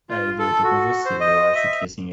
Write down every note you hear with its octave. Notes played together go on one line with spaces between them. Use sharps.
F4
A4
F#4
C5
D#5
E5